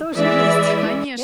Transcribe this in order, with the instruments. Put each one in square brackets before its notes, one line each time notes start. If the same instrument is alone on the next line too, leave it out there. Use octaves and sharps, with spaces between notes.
[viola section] E3 G#3 D5 E5